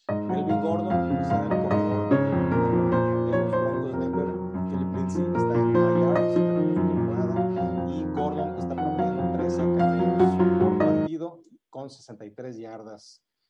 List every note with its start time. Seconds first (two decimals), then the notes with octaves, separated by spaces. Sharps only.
0.09 G#2 D#5
0.29 F#3 F#5
0.49 G#2 F5
0.70 G#2
0.90 F2 F5
1.10 C#3
1.30 G#2 F5
1.50 F#3 D#5
1.71 G#2 D#5
1.91 G#2
2.11 C#3 C#5
2.32 F2
2.52 A#2 A#4
2.72 F3
2.92 A#2 C5
3.13 A#2
3.32 F3 C#5
3.52 F3 C5
3.73 C3 C5
3.93 F2 A#4
4.13 F#3 A#4
4.34 F#3
4.54 F#2
4.74 F#2
4.94 F#2
5.15 F3
5.35 A#2 A#4
5.54 A#2
5.74 F3 C5
5.95 F3
6.15 F3 D#5
6.36 F3
6.55 D#3
6.76 F#2
6.96 A#2
7.16 F#3
7.36 F#3 F5
7.56 F2 F5
7.77 F2
7.98 D#3
8.17 F#3 F#5
8.37 F#3 F5
8.58 F2
8.78 D#3 F#5
8.98 F#3 F5
9.19 F2
9.39 F3
9.59 F3
9.79 F2 F5
9.99 F#3
10.19 F#2 F#4
10.39 F#3 F4
10.60 G#2 F#4
10.80 D#3 D#5